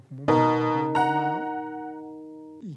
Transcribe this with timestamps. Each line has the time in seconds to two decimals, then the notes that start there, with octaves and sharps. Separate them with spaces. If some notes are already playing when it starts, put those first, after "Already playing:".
0.28 B2 D#4 A#4
0.95 F#5 A#5